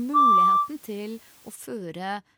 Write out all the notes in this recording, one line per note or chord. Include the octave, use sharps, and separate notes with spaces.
D6